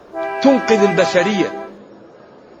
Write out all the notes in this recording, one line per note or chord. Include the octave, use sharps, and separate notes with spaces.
E4 G4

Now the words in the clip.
تنقذ البشرية.